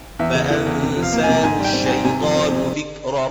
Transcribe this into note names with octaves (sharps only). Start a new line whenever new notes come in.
E2 E5
C#3
E3
E2
C3
F3
F5
A#3
G#5
C3
G#2 G#5
G3
G5
C4
G#2 G#5
C3 G#5
F3
C4
C3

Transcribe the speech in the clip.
فأنساه الشيطان ذكر